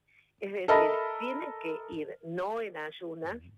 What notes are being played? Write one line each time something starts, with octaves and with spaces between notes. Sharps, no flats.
A4 A#4 D#5 E5 A5 B5